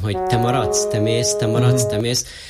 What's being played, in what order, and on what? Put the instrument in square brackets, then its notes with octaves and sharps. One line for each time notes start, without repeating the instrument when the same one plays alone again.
[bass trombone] F#3
G#3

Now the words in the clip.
hogy te maradsz, te mész, te maradsz, mm-hmm. te mész,